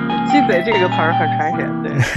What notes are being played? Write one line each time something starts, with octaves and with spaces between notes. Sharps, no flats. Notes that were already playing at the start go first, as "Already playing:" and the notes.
Already playing: C#2 C#3 F3 A#3
G#5
G5
E5
A#2 G3 C#4 A#5
G#5
G5
E2 C3 E3 A#3 E4